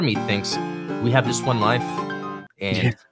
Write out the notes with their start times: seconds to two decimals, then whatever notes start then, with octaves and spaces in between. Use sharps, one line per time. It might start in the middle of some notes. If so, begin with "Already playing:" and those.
0.15 A#2 G3 G5
0.52 D3 F3 G#5
0.88 D3 G3
1.24 A#2 F3 G#5
1.43 G5
1.52 A#5
1.61 D3 F3 C6
1.71 G#5
1.80 G5
1.88 G#5
1.98 D3 G3 C6
2.10 G6
2.23 D#6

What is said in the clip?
of me thinks we have this one life and Yeah.